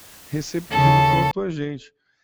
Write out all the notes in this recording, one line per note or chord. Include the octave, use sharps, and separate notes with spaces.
D#2 C#3 A4